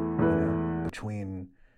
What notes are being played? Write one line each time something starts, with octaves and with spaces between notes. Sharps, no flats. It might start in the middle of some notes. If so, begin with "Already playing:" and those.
Already playing: E2 E3 A3 E4
E2 E3 A3 E4 B4